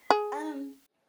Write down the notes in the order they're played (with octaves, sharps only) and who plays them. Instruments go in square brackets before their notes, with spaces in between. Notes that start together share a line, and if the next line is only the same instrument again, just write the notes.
[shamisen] G#4